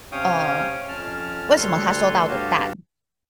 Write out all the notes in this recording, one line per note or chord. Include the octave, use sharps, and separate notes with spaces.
C3 C#4 C#5 F5 G5 D#6
F2 C#4 A5 F6
D2 G3 A4 B4 C#5 C6
G2 F#4 G4 F5 A5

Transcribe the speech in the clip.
：“呃，为什么他收到的蛋，